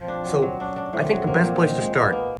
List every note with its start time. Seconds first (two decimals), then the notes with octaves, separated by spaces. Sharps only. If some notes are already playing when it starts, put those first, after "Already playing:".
Already playing: F3 C4
0.08 D4
0.26 F#3
0.42 F#3
0.59 C#4 D4
0.76 D4
0.93 A2 C4
1.11 F#3
1.27 A#3 C4
1.44 A#2
1.61 C4 D#4
1.78 G#3
1.95 A#3 B3
2.12 A#3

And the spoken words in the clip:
So, I think the best place to start,